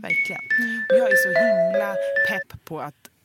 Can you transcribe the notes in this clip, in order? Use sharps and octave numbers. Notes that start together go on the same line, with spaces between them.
C#7
A6
C5
A6
E5
C#5
A6